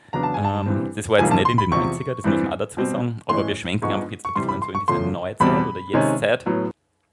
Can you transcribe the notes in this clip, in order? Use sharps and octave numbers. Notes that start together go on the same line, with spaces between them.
E2 C#3 F#3 B3 D4 A#5
A5
G#5
A5
G2 E3 G3 C4
F2 C3 D#3 G3 A#3 G#5
A5
C6
B5
E2 C3 F3 C#6
G2 E3 G3 C4
B2 G3 C4
A2 E3 G#3 C#4 C6
G#2 F3 G#3 B3 D4 C#6
C#6
C3 E3 G3 C6
B5
C6
C#6
E2 C#3 F3 A3 C6
E2 B2 G3 C4 B5
C3 D#3 G#3 C#4
A2 F#3 B3